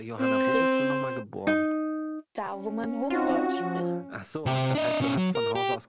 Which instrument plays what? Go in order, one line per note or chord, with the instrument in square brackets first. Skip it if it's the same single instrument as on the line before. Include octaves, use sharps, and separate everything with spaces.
[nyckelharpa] C4 C5
[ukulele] D#4
[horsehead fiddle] C#4
[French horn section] C4 D#4 [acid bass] F4 [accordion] F#4
[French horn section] F3
[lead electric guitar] C3 G4
D4 D#5
B2 C#4
F#3
A#4
G4